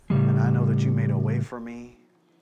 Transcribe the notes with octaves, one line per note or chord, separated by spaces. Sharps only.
A2 C#3 G3 G#3